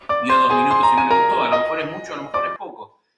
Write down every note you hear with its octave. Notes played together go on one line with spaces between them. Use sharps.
D5 D6
C5 C6
G#4 G#5
C6
A#5
G#5
A#4 A#5
D#5 D#6
D5 D6